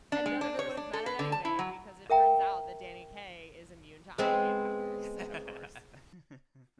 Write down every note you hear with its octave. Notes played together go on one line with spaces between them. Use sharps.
D4
G#3
D4
C#5
D4
A4
B4
D3
A5
E4
F#3
A#4 E5 G5 A#5
G#3 B3 C4